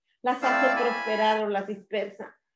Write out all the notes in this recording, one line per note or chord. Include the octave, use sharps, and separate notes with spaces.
A3 C4 E4 D5 F5 E6
G#5 B5